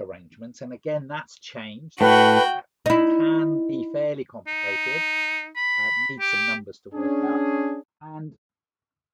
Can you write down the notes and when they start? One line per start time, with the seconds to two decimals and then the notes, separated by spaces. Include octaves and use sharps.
2.01 A2 F#4 B4 G5
2.86 D#4 E4
4.47 D#4
5.56 B5
6.20 G4
6.94 C#4 D4 G#4